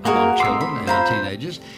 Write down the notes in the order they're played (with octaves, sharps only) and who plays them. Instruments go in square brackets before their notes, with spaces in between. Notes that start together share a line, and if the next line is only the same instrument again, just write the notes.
[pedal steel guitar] A#3 A#4 [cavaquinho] F#4 G#4 F#5
[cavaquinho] D#4 D6 [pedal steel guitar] C6 E6
[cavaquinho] B5
[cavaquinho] F4 A#5 B5 [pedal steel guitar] C5